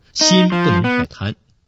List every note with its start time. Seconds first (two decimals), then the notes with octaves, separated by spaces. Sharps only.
0.21 D#4
0.52 F3
0.84 B3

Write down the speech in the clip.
心不能太贪，